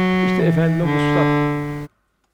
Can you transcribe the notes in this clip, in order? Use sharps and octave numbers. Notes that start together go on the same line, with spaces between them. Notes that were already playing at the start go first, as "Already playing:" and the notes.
Already playing: F#3
E3
D3